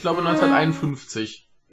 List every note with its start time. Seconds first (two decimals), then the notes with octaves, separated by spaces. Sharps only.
0.10 F3
0.27 F3 D#4
0.39 C#4